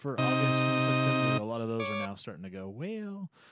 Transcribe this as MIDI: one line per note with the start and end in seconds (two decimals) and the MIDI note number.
0.18 1.37 48
0.18 1.37 63
0.18 1.37 75
1.80 2.05 73
1.80 2.05 86